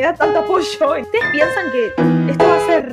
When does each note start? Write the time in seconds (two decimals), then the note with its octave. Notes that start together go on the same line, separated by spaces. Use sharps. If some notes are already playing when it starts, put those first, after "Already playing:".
0.22 G#4
1.21 A6 C7
1.41 C5
1.98 D#3 E3 B3
2.40 E4 G#4 B4 E5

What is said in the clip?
da tanto apoyo. Ustedes piensan que esto va a ser